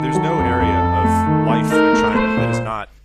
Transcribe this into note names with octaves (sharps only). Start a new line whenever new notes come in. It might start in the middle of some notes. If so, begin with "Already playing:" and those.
Already playing: D#3 A4
F#3
F2
F2
F2
A3
D#3
A3
D#4 A#4
A3
A3 C5
A#2